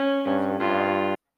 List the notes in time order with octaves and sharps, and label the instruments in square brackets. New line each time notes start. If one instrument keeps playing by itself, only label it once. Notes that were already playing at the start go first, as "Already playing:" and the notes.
Already playing: [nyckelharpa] C#4
[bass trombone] G2
[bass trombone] G2 [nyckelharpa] F4